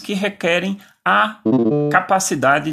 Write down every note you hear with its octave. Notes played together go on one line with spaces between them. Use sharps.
A2
C3
A#2
A2
D3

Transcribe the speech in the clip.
que requerem a capacidade